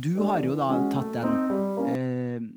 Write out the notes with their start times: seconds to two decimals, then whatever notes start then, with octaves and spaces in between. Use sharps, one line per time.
0.15 A3 D4 G4
0.42 E3
0.69 G#3 C#4 F#4
0.96 A3
1.23 C4 D#4
1.50 G3
1.77 A#3 C#4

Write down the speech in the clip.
du har jo da tatt den, uh,